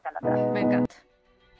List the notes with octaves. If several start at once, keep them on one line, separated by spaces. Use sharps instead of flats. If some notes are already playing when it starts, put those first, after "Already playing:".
B2 G#3 B3 D#4
B2 G#3 B3 D#4